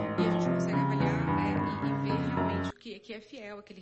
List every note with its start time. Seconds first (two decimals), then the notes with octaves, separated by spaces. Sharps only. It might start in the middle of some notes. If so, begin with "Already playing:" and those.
Already playing: A1 G#2
0.18 F3
0.46 C3
0.73 C#3
1.00 E2
1.27 G2
1.55 G#1
1.82 C#3
2.09 F2
2.37 F#2